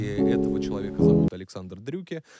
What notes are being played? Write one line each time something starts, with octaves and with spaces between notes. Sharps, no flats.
C#3 G#3 C#4 F#4 A4
E2 C#3 E3 G#3